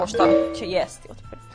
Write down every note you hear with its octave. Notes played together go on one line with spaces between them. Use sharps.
A#4
E4
D5
C#5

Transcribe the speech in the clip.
ko šta da. će jesti od